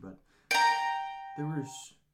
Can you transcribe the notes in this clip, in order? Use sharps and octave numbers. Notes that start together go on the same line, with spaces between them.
G5 A#5